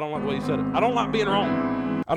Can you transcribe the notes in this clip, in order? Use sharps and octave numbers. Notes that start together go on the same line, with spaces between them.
G#1 G#2 G#3 B3
G#1 G#2 G#3 C4
G#1 G#2 G#3
G#1 G#2 G#3
G#2 E3 G#3 B3 D4
C4 E4
G#2 E3 G#3
E3 G#3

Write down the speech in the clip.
don't like the way you said it. I don't like being wrong. I